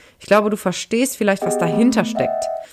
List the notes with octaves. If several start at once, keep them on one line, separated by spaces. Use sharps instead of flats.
B3 G4 G#4 D#5 F#5 G5
A3 B3
D#5 E5 F#5 G5